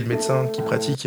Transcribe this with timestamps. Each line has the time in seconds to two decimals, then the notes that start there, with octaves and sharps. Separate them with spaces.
0.12 A3
0.58 A2